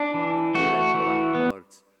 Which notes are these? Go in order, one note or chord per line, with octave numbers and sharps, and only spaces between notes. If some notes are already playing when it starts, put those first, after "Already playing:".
Already playing: D4
E3
A3 F#4
E3
B3